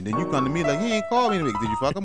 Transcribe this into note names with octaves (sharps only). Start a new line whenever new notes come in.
E2 D#3 F#3 C#6
C#6
E5
E5
F#5
E6
D#6
B5
A#5